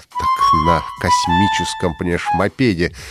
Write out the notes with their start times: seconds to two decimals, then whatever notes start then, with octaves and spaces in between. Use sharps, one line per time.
0.15 B5
0.22 C6
0.39 C#6
0.52 C6
0.64 B5
1.07 B5
1.24 G#5
1.28 A5
2.26 G#5